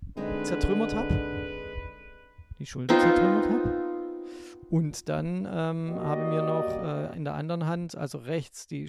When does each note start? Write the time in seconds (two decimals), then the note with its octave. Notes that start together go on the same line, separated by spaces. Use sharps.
0.17 D3 G#3 C4 D#4 B4
2.89 B3 C4 D#4 F4
5.87 A#3 F#4 G4 D5 D#5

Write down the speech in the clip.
zertrümmert habe. Die Schulter zertrümmert habe. Und dann ähm, habe ich mir noch äh, in der anderen Hand, also rechts die